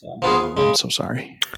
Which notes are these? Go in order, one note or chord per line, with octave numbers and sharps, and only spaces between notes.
F3 B3 F4 G#4
C#3 G#3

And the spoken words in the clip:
So. Oh, I'm so sorry.